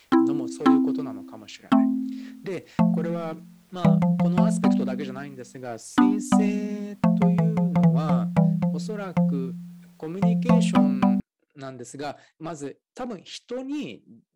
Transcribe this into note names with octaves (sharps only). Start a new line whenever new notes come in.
C4 E4
C4 E4
A3 C4
F3 A3
E3 G3
F3
F3
F3 A3
G3 B3
B3 D4
G3 B3
F3 A3
F3
E3
F3
F3
E3
F3
E3 G3
F3
F3
F3
F3 A3
G3 B3
G3 B3